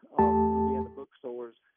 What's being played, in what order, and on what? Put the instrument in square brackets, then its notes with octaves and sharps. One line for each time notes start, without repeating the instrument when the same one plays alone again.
[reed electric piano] E2 A3 G4 A5